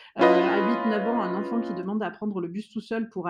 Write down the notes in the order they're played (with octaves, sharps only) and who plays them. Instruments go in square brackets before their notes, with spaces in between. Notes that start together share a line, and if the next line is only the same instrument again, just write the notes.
[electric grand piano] C#4 E4 F4 B4 D#5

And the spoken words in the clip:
Euh, à 8-9 ans, un enfant qui demande à prendre le bus tout seul pour